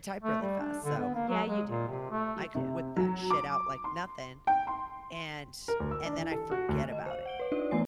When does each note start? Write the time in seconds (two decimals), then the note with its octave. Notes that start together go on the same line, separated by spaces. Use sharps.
0.23 A3
0.41 G3
0.60 D4
0.84 D3
0.97 B3
1.15 A#3
1.29 F#3
1.49 G#3
1.68 A#2
1.88 C3
2.11 A3
2.55 C3
2.96 F#3
3.31 D6
3.84 C6
4.47 G5
4.67 C6
5.68 A#4
5.80 D2
5.91 E6
6.05 D4
6.18 E3
6.32 A4
6.51 F#4
6.69 D2
6.92 D#5
7.06 C5 F5
7.26 F#5 D7 G7
7.40 B4 C#5
7.52 D4 D#4 F4 B4 D5
7.71 E3 A3 B3 G#5 C7